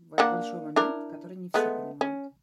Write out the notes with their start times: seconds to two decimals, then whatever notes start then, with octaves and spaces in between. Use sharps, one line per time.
0.18 A#3 D4 F#5
0.76 D4 E4 A#4
1.54 G#3 A3 B3
2.01 C#4